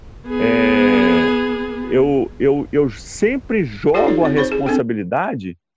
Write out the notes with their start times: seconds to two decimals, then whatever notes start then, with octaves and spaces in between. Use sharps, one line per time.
0.28 B3 G#4
3.94 F4 G4 A4 C#5 D5 F#5
4.07 D#4 C#5
4.22 C4 D#4 C#5
4.37 C5 C#5 B5 C#6
4.52 G#4
4.66 C4 D4 A4 G5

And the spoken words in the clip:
É, eu, eu, eu sempre jogo a responsabilidade